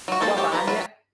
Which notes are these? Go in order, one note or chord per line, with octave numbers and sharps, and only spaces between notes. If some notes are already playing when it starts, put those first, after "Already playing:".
F#3 F#4
G#3 A#3 A4 C5
D#3 G4 C#5
F3 B4 A#5
F#3 F4 B4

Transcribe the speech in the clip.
ว่าร้านนี้